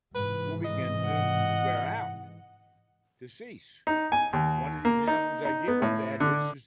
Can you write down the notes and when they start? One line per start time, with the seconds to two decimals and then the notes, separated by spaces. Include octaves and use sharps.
0.15 G#2 C3 E3 B4
0.64 D#5
1.05 F#5
3.87 D#4
4.12 G#5
4.33 D#2
4.85 A#3
5.07 D#4
5.45 D#4
5.68 B3
5.82 A2
6.20 D3